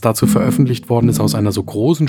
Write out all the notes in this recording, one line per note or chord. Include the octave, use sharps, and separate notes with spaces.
E3 G#3 B3
D#3 A3 C#4